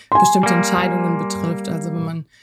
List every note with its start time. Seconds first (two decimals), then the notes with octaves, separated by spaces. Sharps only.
0.12 G#5 C6
0.43 G3 A#3